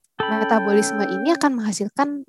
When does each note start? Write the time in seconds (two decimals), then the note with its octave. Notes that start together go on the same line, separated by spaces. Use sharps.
0.20 C#4 A4 G5 B5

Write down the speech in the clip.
metabolisme ini akan menghasilkan